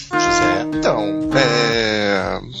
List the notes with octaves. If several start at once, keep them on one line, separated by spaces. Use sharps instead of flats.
D#3 D#4 F4
D#3 D#4
D#3 D#4
D3 C4 D4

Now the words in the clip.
José. Então, é,